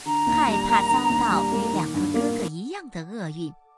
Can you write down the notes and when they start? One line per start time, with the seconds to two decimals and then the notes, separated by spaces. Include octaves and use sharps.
0.06 D3 A#5
0.26 D#2
0.47 G3
0.68 A#3
0.89 D3
1.10 D#2
1.31 G3
1.52 A#3
1.73 D#3
1.94 G2
2.14 A#3